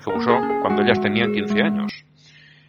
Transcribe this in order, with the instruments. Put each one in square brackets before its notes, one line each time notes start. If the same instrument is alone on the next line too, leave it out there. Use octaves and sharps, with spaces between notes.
[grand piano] A#4
[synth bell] A#3
[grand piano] G#4
[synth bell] C#4
[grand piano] G#4
[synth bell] G#3 [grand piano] F#4
[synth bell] G#3
G#4
G#3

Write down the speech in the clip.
que abusó cuando ellas tenían 15 años